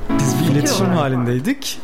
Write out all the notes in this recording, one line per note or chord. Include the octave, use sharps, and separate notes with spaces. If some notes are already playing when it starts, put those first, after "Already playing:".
A2 C#4 E4
F#3
B2
F#3
B2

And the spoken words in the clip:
biz bir Fikir iletişim olarak halindeydik.